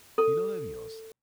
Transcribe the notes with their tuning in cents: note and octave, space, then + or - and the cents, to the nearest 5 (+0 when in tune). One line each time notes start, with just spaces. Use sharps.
A4 +15